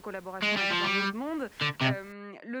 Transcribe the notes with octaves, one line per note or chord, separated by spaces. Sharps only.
G#3
G3
F3
G3
D3
C3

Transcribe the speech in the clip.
collaboration avec plein d'autres mondes. le